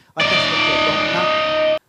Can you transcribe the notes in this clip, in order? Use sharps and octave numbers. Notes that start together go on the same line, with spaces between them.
D#4 D5